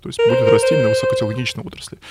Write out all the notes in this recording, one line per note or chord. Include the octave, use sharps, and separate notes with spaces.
A#4
C5
A#4
C5